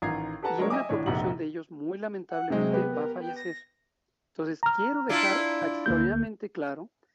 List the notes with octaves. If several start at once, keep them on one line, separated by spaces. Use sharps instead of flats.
A1 D#3 F4 A#5 G#6 C7
G4 A4 B4 F#5 A5 A#5
F#3 G#3 B3 D4 A#4 C#5
D#5 E5 G5 G#5 D6
D#1 A2 D4 C#5
F1 A#1 G#2 G4 F#5 F#7
F#5
C3 F#3 G#3 G#4
B3 G4 B4
A#4
G5
A#6
A#5 F6
D4 E4 F4
D2 A#3 G6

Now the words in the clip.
Y una proporción de ellos, muy lamentablemente, va a fallecer. Entonces, quiero dejar extraordinariamente claro